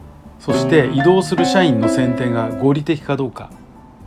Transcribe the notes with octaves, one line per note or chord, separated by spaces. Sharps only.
D#2 C3 C#5
F5 A6
C4 C#4 F#5
E4